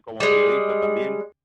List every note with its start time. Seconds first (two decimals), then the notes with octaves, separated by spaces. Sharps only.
0.20 G3 G#3